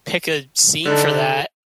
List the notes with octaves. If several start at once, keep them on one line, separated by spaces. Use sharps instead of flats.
D3 D4 D#4 A4